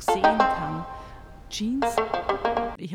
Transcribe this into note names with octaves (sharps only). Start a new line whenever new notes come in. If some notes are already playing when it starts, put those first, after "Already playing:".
F4 A4
D#4 G4
C4
A#3
A3
F3
G3
A#3
A#3